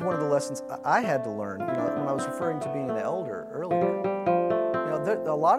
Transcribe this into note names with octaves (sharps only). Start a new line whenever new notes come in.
D4
C4
A3
F4
E4
D4
C4
B3
C4
B3
A3 B3
A3
F3
G3
G3
F3
A3
C4